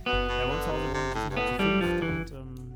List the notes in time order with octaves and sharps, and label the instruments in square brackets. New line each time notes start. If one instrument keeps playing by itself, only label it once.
[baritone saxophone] B2 [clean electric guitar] B3
[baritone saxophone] B2
D3
C3
C3
A2
G2
[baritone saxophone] A2 [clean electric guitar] B3
[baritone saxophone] B2
[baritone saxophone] A2 [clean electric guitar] G3
[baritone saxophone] G2 [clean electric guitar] F3
[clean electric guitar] E3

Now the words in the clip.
Ja, bei uns zu Hause wohnen, wir sind halt zu fünft und ähm,